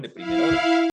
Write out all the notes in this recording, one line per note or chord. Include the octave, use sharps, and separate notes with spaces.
E4 F5